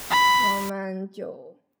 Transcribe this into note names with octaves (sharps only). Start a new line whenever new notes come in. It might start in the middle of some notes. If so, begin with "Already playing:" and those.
B5